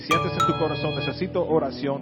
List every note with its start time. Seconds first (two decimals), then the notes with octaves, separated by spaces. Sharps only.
0.11 E2 A2 D3 G#5 D6 D7
0.40 B2 A#3 D4 E6